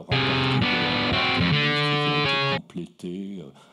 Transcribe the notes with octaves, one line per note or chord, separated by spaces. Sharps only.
C3 G#4
B3 D4
C4 F#4
F2
D3
G#4 C#5